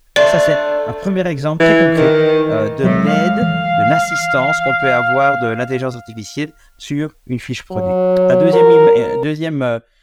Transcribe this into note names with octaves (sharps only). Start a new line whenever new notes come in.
A3 D4 C5 D5
E3
D#3
A2 F#3 G#3
F5
E3
F#3
A#4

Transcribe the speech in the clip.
Ça, c'est un premier exemple très concret euh, de l'aide, de l'assistance qu'on peut avoir de l'intelligence artificielle sur une fiche produit. La deuxième, euh, deuxième,